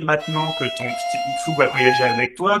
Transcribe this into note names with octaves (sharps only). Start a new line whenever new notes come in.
E5
F5
G#5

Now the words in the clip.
maintenant que ton petit bout de chou va voyager avec toi?